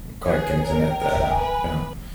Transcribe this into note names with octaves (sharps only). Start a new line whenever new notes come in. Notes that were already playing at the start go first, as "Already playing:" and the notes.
C#5
G#4 B4
C#5
A#4 C#5
D#5
G5
A#4 G5
E5
G5
G#5
B4